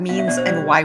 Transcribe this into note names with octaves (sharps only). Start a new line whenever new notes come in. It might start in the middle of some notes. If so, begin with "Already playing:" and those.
Already playing: D4
B2 F5
E5
B2 D5
C5
G3 D5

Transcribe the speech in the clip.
means and why